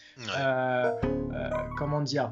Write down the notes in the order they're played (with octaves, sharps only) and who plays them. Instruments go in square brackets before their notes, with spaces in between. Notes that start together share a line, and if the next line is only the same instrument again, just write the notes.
[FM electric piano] A#4 E5 F5
[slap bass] D1 B3 [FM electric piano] C#4 G#4 C5
[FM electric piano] D#5 B5 C6
B5 C#6